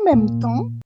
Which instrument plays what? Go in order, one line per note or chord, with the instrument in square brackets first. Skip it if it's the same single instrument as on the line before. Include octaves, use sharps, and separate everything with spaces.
[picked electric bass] A#2